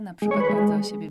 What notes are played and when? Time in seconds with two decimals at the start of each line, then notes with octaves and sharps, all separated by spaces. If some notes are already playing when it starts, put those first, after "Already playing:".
0.22 G#3
0.31 C#5
0.40 B4
0.49 G#3